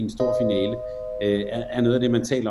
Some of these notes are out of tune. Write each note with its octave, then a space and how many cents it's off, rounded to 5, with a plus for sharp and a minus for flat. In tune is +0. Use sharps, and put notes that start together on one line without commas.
C5 -40 D#5 +0